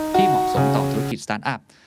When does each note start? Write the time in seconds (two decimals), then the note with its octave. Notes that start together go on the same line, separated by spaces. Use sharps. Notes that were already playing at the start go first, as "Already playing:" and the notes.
Already playing: D#4
0.14 F#4
0.57 C#3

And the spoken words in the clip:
ที่เหมาะสมต่อธุรกิจสตาร์ทอัพ